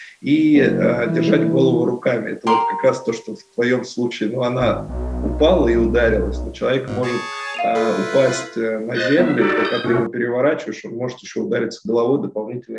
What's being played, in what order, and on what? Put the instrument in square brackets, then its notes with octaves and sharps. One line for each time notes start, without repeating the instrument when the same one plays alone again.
[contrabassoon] F#1
E3
[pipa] G4 A#4 C6
[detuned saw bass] G#1
B1
B1
[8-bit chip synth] G#1 G#2
G#4 C#5 A5
[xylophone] F5 D#7 F7
[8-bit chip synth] E4 F4 B4 [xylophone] A4
[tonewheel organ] C5 D#5 F#6 A6
F#3 B3 E5
D#4 F#4 G4 A4 D5
D#6 G6
B2 A3 C#4 F#4